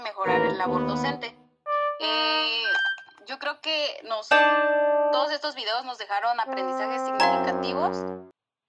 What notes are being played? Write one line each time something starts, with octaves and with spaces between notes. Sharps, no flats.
A1 D#2 A#3 A#4 B4 A#5
D#2 B3
D5
D#4
G6
D4 D#4 D5 A5
C4
F#2 E4 F5 G#5 A#5 C6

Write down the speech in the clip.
mejorar el labor docente. Eh, yo creo que nos, todos estos videos nos dejaron aprendizajes significativos